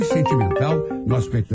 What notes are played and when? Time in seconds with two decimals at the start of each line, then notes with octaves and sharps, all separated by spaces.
0.01 A#4
0.10 C4 C5
0.26 A#5
0.31 G4
0.41 G5
0.51 G4
0.56 D5
0.71 G4 A#4
0.91 C4
1.11 G4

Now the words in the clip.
e sentimental no aspecto